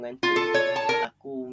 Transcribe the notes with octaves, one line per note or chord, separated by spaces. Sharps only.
F4
A4
C#5
A5
A#4